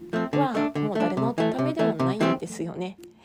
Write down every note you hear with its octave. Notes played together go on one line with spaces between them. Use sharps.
F3 A3 C4
D3
A3 D4
D3
A3 D4
C3
E3 A3
C3
E3 A3
C3
E3 G3 C4